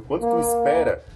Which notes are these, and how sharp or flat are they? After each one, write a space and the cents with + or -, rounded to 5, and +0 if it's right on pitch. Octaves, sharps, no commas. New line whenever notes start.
A#3 +15